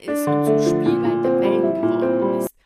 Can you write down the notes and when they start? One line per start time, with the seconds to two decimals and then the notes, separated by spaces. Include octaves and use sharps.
0.08 D4
0.27 D3
0.47 A3
0.66 F3
0.85 A#2
1.05 A#2
1.24 C4
1.44 G3
1.63 E4
1.83 A#2
2.02 C4
2.21 G3